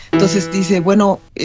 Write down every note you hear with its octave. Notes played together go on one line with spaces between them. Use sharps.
E3